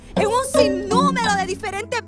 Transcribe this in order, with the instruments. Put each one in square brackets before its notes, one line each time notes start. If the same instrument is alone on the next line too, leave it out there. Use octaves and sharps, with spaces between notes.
[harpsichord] F2 [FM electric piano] C5 C#5
[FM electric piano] C4 A#6 [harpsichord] D4 C#5 D#5
[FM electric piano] F3 F#3 C#4 [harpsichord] F#4
[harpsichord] G5 B5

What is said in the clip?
en un sinnúmero de diferentes